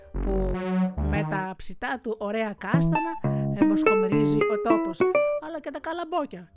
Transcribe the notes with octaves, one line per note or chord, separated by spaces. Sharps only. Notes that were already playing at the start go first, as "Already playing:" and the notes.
F#1
F#3
D2
D#3
E3
A5
C#2
D#4
A4
D3
G#4
E4
F#4
D5